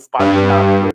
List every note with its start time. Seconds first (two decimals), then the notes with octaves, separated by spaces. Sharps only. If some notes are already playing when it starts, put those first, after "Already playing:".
0.19 G2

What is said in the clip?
wpadli na e,